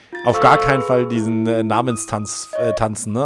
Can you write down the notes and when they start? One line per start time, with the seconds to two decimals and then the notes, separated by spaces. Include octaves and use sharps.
0.13 F4 A6
0.33 A4 C5 F5 C6 C#6 E6
0.68 G#4 B4
1.15 E4
1.90 D#6
2.53 C#5 D#5